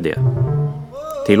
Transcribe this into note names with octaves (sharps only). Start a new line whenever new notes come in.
C3
A#2
C3
D3